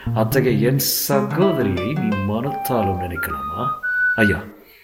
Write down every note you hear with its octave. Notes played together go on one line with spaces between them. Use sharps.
A#2
D3
C#3
G#3
D3
E4
C3
D5
F#3
C5
G5
F6
D#6
F#6